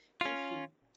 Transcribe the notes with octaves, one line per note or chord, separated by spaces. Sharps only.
C#4 F4